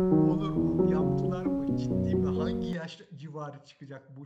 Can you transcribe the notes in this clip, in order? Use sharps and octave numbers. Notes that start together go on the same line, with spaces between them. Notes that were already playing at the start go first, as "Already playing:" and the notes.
Already playing: F#3
D#3
D#3
E2
F#3
C#3
F#3
C#4
B2
F#2
F#3
A#3